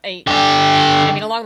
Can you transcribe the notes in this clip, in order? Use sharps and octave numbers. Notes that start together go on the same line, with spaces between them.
D3 G4